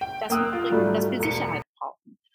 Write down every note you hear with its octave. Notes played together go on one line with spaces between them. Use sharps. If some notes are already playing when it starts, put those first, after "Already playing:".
G5
A#3 G5 D#6 E6 F#6
F4
G#2 F#3 G3 A3
E1 C#7